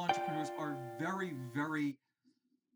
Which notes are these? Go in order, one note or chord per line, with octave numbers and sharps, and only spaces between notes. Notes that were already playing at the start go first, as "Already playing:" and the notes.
F4 D5 G5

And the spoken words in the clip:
entrepreneurs are very, very